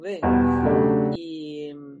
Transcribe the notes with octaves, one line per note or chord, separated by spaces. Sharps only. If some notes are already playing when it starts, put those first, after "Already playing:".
E2 B2 G3 B3
C#3 F#3 A3 D4 G4